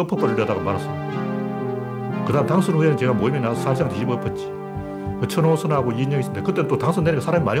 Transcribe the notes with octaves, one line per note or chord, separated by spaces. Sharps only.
D3 G#3 G4
D3 G#3
G#4
C3 F3 G#3 G4
B2 G#3
C3 F3 G#3 F4
D3 G3 G4
B2 G#3
C3 F3 G#3 G4
D3 G3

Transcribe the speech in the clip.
엎어버리려다가 말았어요. 그 다음 당선 후에는 제가 모임에 나와서 사실상 뒤집어 엎었지. 그 천호선하고 이인영이 있었는데 그때 또 당선되니까 사람이 많이